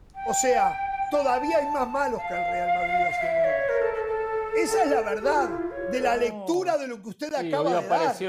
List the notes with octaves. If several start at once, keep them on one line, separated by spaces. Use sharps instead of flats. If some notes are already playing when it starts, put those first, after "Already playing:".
G5
A#5
A5
F5
F5
E5
C#5
A#4
A4
A4
A4
G4
F4
E4
F4
C#5
A#4
A4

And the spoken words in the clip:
O sea, todavía hay más malos que el Real Madrid haciendo negocios. Esa es la verdad de la lectura de lo que usted acaba de dar.